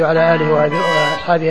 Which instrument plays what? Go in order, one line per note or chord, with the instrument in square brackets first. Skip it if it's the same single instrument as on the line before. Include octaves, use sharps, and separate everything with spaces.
[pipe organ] E3 A#3 B5
[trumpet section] C#5 B5 [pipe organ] G5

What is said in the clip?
وعلى آله وأصحابه